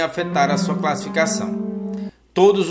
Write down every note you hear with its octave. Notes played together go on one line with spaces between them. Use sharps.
F3
F#3
G3
G#3
A3